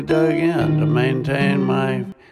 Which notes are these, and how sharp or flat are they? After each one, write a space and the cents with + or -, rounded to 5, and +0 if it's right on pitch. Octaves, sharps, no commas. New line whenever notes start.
E4 +25
D#3 -30
G3 -40